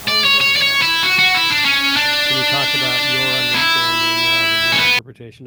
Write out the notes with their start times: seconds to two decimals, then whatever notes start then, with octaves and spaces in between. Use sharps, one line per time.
0.09 D5
0.25 C#5
0.41 C#5
0.56 D5
0.61 C#5
0.82 E4
1.03 F#4
1.19 F#4
1.34 E4
1.50 D4
1.65 C#4
1.97 D4
3.54 E4
4.72 C#4
4.80 B3